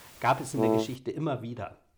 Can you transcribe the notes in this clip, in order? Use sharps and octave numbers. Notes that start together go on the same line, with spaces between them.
A2